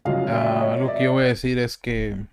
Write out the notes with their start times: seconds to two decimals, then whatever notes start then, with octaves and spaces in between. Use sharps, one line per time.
0.05 F#2 C#3 F3 G#3 D#5 F5
0.33 D5 E5
0.61 C#5 D#5
0.88 D5 E5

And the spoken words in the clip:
ah, algo que yo voy a decir es que